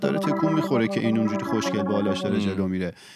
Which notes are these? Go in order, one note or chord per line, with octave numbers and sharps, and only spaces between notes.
G3
E4
G3
G3
G3
G3
E4
C#4
F#3
C#4
F#3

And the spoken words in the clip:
داره تکون می‌خوره که این اونجوری خوشگل بالاش داره جلو میره.